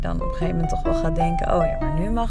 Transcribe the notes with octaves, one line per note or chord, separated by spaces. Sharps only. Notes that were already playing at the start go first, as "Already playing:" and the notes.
C5
F#4
F#5
E4
G5
E5
D#4